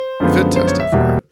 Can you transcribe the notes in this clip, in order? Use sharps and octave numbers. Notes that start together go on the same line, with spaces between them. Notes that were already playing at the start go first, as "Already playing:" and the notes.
Already playing: C5
F#2 D3 F3 G#3 B3
C5
C#5
E5
E2 B2 G3 A#3